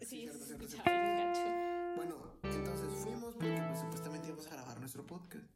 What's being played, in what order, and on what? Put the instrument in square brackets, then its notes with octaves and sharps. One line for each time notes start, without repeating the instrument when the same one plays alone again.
[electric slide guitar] F4
[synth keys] C#2 G3 G4 A4 C#7
E3 E4 A4